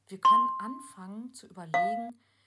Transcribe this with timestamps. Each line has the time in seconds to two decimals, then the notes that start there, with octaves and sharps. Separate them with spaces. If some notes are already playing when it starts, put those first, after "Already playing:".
0.25 C6
1.74 F5